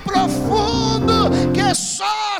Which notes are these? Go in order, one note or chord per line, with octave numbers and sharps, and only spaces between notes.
C3 G3 D4 F5
D5
C5
D2 D3 A#3 A#4
C2 C3 A#3
F2 C3 F3 C4 G4
A#4
C3 F3 D4 C5